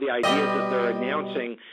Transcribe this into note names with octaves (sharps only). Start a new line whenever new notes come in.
B2 G3 D#5